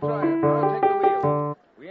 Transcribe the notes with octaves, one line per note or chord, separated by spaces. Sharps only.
D3
E4
D3
G4
G4
G4
D3